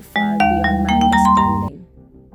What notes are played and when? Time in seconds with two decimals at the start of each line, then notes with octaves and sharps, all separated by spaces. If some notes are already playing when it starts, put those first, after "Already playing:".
0.16 G#3
0.40 D#2 F5
0.64 G3
0.89 A#3 G5
1.01 G5
1.13 G3 A#5
1.25 C6
1.37 G2 A#5